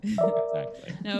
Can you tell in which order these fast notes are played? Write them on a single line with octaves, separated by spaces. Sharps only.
E5 D5 A#4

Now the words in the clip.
exactly. No.